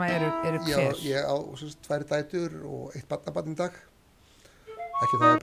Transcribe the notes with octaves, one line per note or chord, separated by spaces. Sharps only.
E4 G5 A#5
A4
F5
C#6
D#4 D5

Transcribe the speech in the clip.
að eru, eru já, hver? ég á tværi dætur og eitt barnabarn í dag ekki það að